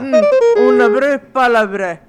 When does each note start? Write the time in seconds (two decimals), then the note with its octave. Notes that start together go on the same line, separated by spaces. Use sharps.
0.13 D#5
0.22 D5
0.32 C5
0.41 A#4
0.56 G#4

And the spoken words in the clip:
Mm, Una breve palabra.